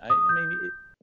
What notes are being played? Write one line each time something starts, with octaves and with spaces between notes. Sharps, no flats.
D#6
G6